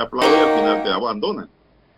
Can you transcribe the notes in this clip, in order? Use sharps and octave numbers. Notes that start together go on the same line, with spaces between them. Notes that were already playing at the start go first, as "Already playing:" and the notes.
D#3 F#3 A#3 D#4 A#4 G5